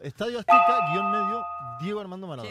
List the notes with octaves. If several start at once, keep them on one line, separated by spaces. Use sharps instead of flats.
F5 A5 D#6 E7